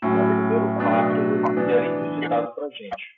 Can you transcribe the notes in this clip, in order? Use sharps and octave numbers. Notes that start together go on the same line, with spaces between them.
A2 F#3 C#4 E4
B2 F#3 A3 D4
E3 B3 D4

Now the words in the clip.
É o primeiro fato que era inusitado para gente.